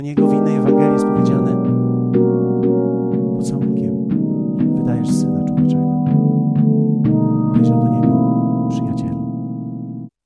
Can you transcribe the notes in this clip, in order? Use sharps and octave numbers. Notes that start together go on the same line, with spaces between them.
G#3 B3 D4 G4 A#4
G#3 B3 D4 G4 A#4
B2 F#3 B3
B2 F#3 B3
G3 A#3 C#4 F#4 A#4
G3 A#3 C#4 F#4 A#4
C#3 F#3 A3 C#4
C#3 F#3 A3 C#4
D#3 G3 B3 D#4
D#3 G3 B3 D#4
D#3 G3 B3
D#3 G3 B3
D3 F3 A3
D3 F3 A3
B2 G3 A#3 D#4
B2 G3 A#3 D#4
E3 A3 C4 E4